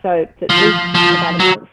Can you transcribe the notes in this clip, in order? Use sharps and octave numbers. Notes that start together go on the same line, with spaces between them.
F3
F3
F#3